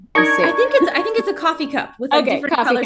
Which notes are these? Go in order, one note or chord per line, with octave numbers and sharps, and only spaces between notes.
D4 D#4 A#4 C#6 G#6